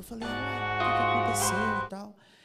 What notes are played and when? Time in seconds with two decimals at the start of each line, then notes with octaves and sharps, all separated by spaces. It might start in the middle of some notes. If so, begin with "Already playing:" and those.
0.22 G#2 F#4 D5 F#5 A5
0.80 F4 D#5
1.40 G4 B4 C5